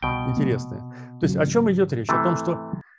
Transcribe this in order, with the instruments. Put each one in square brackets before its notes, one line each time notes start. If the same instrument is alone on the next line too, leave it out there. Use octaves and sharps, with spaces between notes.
[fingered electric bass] C2 [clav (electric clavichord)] B2 G5
[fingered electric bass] F#3 A3 B3
C3
G#1 C#3 F#3
[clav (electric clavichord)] C3 E3 A3